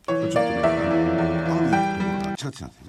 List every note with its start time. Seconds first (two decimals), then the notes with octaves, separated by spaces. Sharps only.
0.08 E3 C#5
0.36 A#3 D5
0.63 E2 E5
0.91 E3
1.18 E2
1.45 E3
1.73 G3 G5
2.00 G3